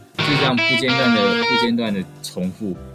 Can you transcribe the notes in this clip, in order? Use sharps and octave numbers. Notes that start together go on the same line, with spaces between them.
D#3 F#4
E4
A#3
A#4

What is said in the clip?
就这样不间断的、不间断的重复，